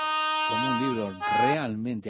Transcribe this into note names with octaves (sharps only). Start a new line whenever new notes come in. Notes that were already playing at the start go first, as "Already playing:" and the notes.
Already playing: D#4
F2 F3 G#3 G#4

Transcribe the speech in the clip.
como un libro realmente